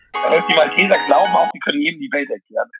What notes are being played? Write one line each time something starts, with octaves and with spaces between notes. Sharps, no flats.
B3 D#4 G#4 C#6
C#6
F#5
G#5
A#5
G#5
F#5